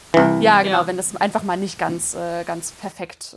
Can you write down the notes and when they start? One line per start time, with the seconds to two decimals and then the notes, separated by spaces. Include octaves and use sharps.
0.14 C2 E3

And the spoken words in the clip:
ja, genau, Ja. wenn das einfach mal nicht ganz, äh, ganz perfekt